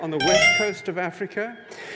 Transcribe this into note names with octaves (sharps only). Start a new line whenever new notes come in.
G5
D#5
E5
F5